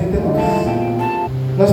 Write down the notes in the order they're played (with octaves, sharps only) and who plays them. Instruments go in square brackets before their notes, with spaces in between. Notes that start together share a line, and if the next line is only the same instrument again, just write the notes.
[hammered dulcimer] A2 G#3 F4
[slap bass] C#3 G3 [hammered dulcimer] G#3 F4 C5 [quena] A5
[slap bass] A#2 B3 [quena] G5
[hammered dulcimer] C3 A#3 [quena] A5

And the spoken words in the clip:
até nós. Nós